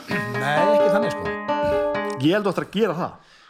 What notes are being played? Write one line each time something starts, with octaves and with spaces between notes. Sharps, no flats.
G#3
G#3
D4
G#4
G#3
G#3
D4
G#4
G#3